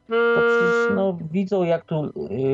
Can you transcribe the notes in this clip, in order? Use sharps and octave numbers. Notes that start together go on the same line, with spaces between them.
A#3